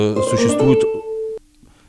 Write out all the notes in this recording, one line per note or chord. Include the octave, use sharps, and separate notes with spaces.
C5
C5
A#3
D4
A4